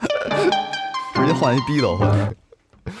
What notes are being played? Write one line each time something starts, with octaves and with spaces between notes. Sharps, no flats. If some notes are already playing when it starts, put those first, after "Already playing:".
D5
D3 G#3 D#4 D5
G5
G5
C6
C3 G3 D4 F4 C6
A#5
A#5
C6
C6
G#2 G3 D4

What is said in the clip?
直接换一逼斗回来。